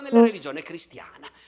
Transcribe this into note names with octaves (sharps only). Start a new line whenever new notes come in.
A#3